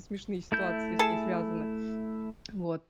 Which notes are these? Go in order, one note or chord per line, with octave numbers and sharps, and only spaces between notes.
A3 E4 G6
G#4 A4 A5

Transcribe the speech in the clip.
смешные ситуации с ней связаны. Вот.